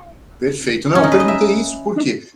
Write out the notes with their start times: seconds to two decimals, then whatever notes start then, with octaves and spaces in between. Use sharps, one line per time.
0.95 C#4
1.03 D#4
1.12 B4
1.20 D#5
1.28 E5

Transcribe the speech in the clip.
Perfeito. Não, eu perguntei isso porque